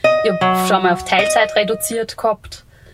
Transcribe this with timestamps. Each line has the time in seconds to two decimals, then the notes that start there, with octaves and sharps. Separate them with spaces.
0.04 D#5
0.41 F#3
1.19 D#5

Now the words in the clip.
ich habe schon mal auf Teilzeit reduziert gehabt